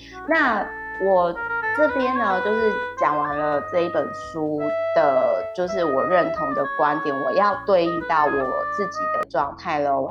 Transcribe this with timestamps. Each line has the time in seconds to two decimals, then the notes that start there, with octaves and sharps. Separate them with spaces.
0.13 F#4
0.27 A4
1.36 A#4
1.49 A#4
1.62 A4
1.75 A#4
1.89 B4
2.03 C5
2.16 C#5
2.30 B4
2.98 C5
3.12 C5
3.25 D5
3.38 D#5
4.60 E5
5.69 E5
5.82 D#5
5.96 D#5
6.10 D#5
6.23 E5
6.37 D#5
6.51 D5
6.64 C#5
7.86 D#5
8.01 B4
8.14 A4
8.27 G#4
8.41 D5
8.95 D#5